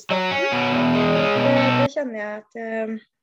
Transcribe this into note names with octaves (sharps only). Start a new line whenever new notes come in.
F#3
C#4
B2
E2
G#3
C#4
B2
A4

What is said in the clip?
starten, det, det kjenner jeg at, eh,